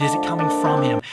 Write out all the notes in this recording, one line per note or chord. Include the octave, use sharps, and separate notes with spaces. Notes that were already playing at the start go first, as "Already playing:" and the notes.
Already playing: D3 G#3 D4
F3
A#2 D4
A#2 C4
D4